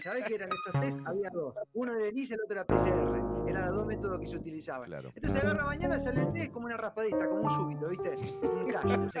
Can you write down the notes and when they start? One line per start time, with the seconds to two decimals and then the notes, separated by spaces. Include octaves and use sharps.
0.02 B6
0.51 D#6
0.74 C#3
2.70 G#1 A#2
5.24 A1 G2
5.42 G#2 G3 G#3
5.59 D1
5.80 D#1 C#4
6.16 D3 E3 F3 G3
6.30 G#2
7.12 D#4 C5 C#5
7.42 D3 A5 D6
7.99 G4
8.42 F#4 A4 A#4
8.83 G2 F4 G4